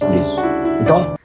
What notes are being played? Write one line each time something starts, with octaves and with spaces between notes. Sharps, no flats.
D2 C#3 G3 D4
F#4
E4
E4
E1 D2 D3 D5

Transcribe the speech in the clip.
por isso. Então,